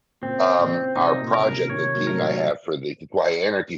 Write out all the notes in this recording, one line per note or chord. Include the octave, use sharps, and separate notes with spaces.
A#2 C#3 C4
A#2 C#3 C4
C3 D#4
A#2
C#3 A#4
C3
F3
C3 D#3 C#5
F#3 A#3
A3 A#4
D#3 F#3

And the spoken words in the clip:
um, our project that Pete and I have for the Quiet Anarchy.